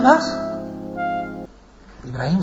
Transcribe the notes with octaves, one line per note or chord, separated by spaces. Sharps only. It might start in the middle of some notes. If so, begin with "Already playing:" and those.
Already playing: G#2 F3 G#3 C4 E5
F5